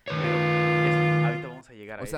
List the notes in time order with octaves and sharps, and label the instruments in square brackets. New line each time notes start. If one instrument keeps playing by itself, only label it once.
[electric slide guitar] D#3 B4 C#5
[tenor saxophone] F4